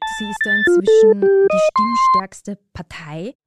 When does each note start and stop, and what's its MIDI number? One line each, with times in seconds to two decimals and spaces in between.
0.02 0.36 81
0.41 0.67 93
0.67 0.80 65
0.87 1.12 69
1.22 1.47 67
1.50 1.69 75
1.76 2.19 84